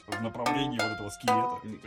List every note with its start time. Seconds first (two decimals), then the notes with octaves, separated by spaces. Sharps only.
0.12 F4
0.46 D3
0.79 F5
1.28 B3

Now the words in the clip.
в направлении вот этого скелета. То